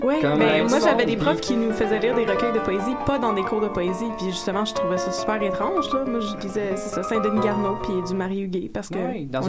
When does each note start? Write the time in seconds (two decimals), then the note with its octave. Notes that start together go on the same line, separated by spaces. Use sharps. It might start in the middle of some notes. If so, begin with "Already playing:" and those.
0.02 C#5
0.14 C5
0.26 B4
0.38 D#4 A#4
0.53 A#4
0.61 C4
0.68 A#4
0.82 E3
1.04 C4
1.26 C4 A4
1.47 G3
1.69 E3 F#4
1.84 G4
1.92 E3
1.98 G4
2.08 A#4
2.13 A#3 A4
2.27 B4
2.36 D4
2.42 F5
2.57 D4 G5
2.79 A#3 G5
2.91 A5
3.00 A#3 G#5
3.15 A5
3.22 F#4
3.29 C#6
3.39 C6
3.44 A#3 C#6
3.59 C#6
3.66 D4
3.73 C6
3.87 A3 A#5
4.09 A3
4.31 F4
4.53 A3
4.75 C#4 B5
4.97 F4
5.18 A3
5.40 C#4
5.62 G#3 C6
5.77 D6
5.84 G#3
5.91 D6
6.06 G#3
6.27 C4
6.49 C4
6.71 G#3
6.92 G#3 E6
7.04 D#6
7.14 C4 D6
7.26 D#6
7.36 B2 B5
7.51 A#5
7.59 A#3
7.66 D6
7.80 B2
8.02 B2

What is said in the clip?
Ouais, ben, moi j'avais des profs qui nous faisaient lire des recueils de poésie, pas dans des cours de poésie. Puis justement, je trouvais ça super étrange. Là. Moi, je disais, c'est ça, Saint-Denis Garneau, puis du Marie Huguet, parce que Ouais, dans